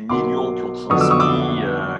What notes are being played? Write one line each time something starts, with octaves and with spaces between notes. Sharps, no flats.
B1 B2 F#3 A#3 C6 D6
F2 D3 F#3 B3 C#6 D#6
D6 E6
C#6 D#6
D6 E6